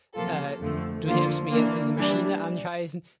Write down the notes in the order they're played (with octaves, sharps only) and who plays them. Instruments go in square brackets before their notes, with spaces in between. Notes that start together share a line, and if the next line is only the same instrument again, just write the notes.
[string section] C3 F3 A#3 F4 A4
F2 D3 F3 A3
D3 F3 A#3 F4
E3 A#3 D4
E3 G3 D4